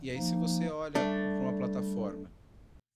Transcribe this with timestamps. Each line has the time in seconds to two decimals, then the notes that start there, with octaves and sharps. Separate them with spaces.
0.16 F3 A#3 D#4
0.95 G3 A3 D4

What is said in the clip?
E aí, se você olha para uma plataforma